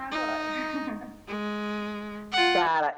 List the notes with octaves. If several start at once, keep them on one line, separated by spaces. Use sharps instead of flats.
D#4
G#3
F4 F#5